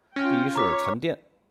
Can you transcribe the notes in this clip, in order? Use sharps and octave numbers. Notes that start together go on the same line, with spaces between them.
C#4 F4 G5 F6 A#6
C#5 A#5 D6 B6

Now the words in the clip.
第一是沉淀，